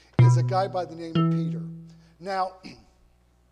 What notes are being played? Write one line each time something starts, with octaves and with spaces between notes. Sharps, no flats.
B2
E3